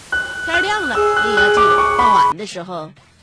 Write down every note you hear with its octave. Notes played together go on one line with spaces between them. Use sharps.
F#6
F#6
G#4 E6
F#6
F#6
D6
C#6
B5